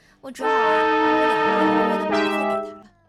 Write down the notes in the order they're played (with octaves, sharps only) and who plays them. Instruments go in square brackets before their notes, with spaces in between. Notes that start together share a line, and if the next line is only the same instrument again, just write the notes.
[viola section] D#4 [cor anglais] A4
[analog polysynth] G3 A#3
G#3 G4 E5